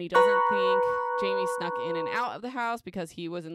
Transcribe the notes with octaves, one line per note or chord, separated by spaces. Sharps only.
B4 A#5 B5 C#6 F#6